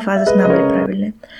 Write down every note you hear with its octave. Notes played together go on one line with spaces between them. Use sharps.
E5
G#3 B4 D#5
C#3 D#5
A#4 C#5
C#3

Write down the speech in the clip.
фазы сна были правильные.